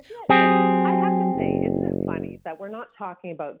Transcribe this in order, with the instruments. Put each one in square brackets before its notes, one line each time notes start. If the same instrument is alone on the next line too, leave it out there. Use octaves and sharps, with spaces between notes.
[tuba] F#3 [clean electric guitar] C4 G4 G#4
[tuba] F#1